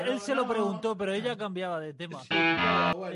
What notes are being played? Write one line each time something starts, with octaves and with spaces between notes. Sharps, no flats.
E3
F2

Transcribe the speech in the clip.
ella- ¿no? él se lo No. preguntó, pero ella cambiaba de tema. Sí, no, bueno.